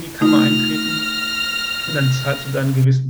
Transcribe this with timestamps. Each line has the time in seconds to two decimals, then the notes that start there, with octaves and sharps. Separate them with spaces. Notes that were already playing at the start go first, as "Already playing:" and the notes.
0.21 A3 D#4 F4 F6 A#6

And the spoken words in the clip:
die Kammer eintreten. Und dann zahlst du da einen gewissen